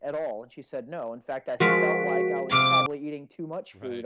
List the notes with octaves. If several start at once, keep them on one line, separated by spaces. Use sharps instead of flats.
F3 G#3 F#4 A#4 F5 B6 D7
C3 F5 D6